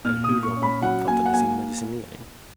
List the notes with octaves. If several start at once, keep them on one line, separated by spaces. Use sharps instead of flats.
A#2 F6
D#6
A#2
C#6
C#4
B5
F#3 F#5
A#3 G#5
F#5
A#3 G#5